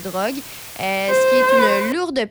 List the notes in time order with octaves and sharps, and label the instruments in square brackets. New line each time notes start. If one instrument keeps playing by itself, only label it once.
[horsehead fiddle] C5